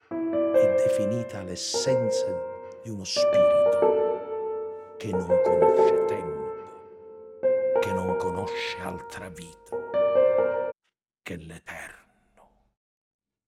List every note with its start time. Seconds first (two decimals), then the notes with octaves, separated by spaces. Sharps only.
0.11 E4
0.33 D5
0.54 C5
1.74 A#4
1.86 C5
3.16 D5
3.33 D5
3.66 A#4
3.82 A4
5.13 A#4
5.30 C5
5.46 A4
5.62 A4
5.79 A4
7.43 C5
7.76 A#4
8.09 A#4
9.72 A#4
9.94 D5
10.15 C5
10.38 A#4